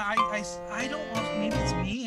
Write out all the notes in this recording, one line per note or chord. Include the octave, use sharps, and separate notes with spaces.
F3 C6 D6
A3
E3 D4
B1 C3 D#4 F#4 G#4